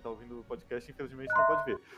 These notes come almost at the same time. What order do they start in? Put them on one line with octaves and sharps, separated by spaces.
D#5 F#6 A#5 C6 E5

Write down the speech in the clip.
tá ouvindo o podcast, infelizmente, não pode ver.